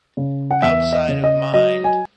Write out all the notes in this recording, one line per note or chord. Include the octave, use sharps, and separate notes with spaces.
C#3
F#5
E2 E5
D#5
C#3
D#5
F#3 D#5
G#5